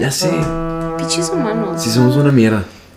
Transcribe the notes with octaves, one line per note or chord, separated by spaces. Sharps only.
F#3
E3
D4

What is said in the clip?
Ya sé. Pichis humanos. Sí, somos una mierda.